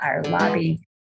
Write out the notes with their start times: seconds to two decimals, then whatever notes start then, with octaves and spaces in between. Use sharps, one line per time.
0.24 D3
0.39 F3 G#3 B3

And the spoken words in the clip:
Our lobby